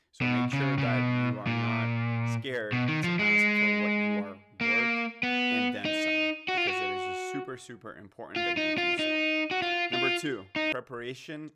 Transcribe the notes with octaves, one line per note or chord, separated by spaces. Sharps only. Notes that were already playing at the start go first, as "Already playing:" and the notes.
B2
C#3
C#3
B2
A#2
B2
D#3
F3
G#3
A#3
B3
D#4
F#4
F4
F#4
F4
D#4
F4
D#4
F#4
F4
F4
D#4